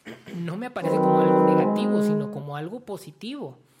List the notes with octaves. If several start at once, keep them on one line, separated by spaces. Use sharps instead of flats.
D#3 F#3 C4 B4
G#3